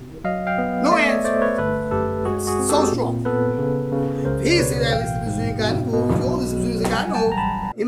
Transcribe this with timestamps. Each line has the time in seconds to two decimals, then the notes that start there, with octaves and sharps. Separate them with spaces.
0.24 F#3 D#5 F5
0.47 F5 G5
0.58 B3
0.91 A3 D5 E5
1.08 C#5 D#5
1.24 A3 C5 D5
1.42 B4 C#5
1.58 G1 A4 B4
1.91 F#2 G4 A4
2.25 G#3 F#4 G#4
2.47 F#4 G#4
2.59 C4
2.69 G4 A4
2.92 A#2
3.25 B3 A4 B4
3.58 C#3
3.92 C#3
4.25 C#2 A#4 C5
4.52 D5
4.59 B2 B4 C#5
4.92 A1 F5 G5
5.26 G#2
5.59 B2
5.93 B2
6.26 B1
6.60 F#3
6.93 G3 F#5 G#5
7.15 G5 A5
7.27 A1 A#5
7.38 A5 B5